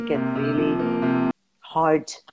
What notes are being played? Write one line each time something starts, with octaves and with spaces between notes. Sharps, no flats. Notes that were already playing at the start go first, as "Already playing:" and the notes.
Already playing: A#3
C3
C3
F3
A#3
C3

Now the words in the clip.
get really hard